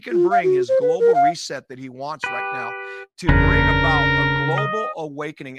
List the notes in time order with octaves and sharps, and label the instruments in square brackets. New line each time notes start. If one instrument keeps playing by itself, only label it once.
[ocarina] F4
F5
F#4
C5
B4
A#4
F5
[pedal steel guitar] G4 B4
[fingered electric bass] F#1 E2 [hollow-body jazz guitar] C#3 [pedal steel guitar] D4 B4 A#5 [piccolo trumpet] A#4
[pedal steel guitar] D#5